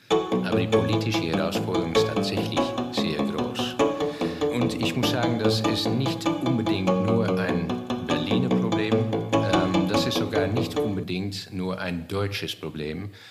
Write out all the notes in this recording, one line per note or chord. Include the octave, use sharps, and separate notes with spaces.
E3 F#4 A4
B1
A2
A2 A4 C#5
E3
E3
G2
A1
E3
A1 A4 C#5
G2
A1
B2 C#4 E4
B2
C#2
C#2
B2
B2
D3 C#4 E4
D3
E2
D3
E2
E2
A1 D4
E3
A2
E3 D4
A1
E3
E3 D4
E3
E3
F#2 C#4
F#2
F#2
B1
B2
B2
B2 D4
B1
B1
E3
A2
A1
A1 C#4 E4
E3 D4 F#4
E3 D4
E2 C#4
E2
D3
E2
D3